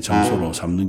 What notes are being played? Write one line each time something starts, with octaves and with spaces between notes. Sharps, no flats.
G#2
B2